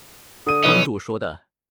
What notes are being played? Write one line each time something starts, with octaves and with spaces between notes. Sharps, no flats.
D3 D#6 D#7
B1 E3 C#4 D#5